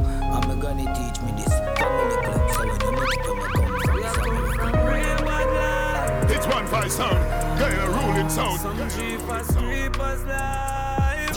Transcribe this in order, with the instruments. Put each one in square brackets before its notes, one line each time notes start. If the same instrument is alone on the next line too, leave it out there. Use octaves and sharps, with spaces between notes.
[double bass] F2 [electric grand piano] G#5
[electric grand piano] F5
[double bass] G#2
[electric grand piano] D#5
C#5
C5
A#4
[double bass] A#2
[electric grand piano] C5
[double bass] F#2
A#2
[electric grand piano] D#5
C#5
C5
C#5
F5
[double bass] C3 [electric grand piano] D#5
[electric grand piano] D#5
[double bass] C3
[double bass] D#3 [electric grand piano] F5
[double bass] D#3 [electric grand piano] G#5